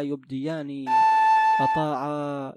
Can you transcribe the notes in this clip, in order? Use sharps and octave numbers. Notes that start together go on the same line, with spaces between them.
A5